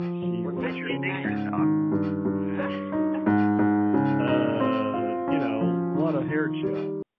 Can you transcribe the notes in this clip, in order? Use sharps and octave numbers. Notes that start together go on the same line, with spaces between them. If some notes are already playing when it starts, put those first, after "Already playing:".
Already playing: F3
F3
C4
C#3
G#2
D#3
G2
G2
C#5
D#4
G#2
G#2
C#3
D#4
C4
F4
C#4
F3
D#3
D#3
G3